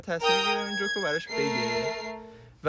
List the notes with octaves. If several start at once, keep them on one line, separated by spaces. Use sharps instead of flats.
A#4 G5 A#5 D#6 G6
G#6
A3 A#4 C7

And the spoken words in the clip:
تصمیم می‌گیره اون جوک رو براش بگه. و